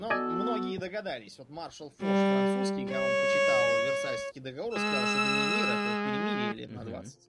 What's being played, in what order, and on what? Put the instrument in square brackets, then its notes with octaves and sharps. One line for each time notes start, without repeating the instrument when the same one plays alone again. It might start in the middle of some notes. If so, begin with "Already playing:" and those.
[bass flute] B3 [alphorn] F#4 [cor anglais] A4 [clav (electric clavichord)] D5 D#5 G#5
[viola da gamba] G3
C#5
[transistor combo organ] G#3 [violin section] E6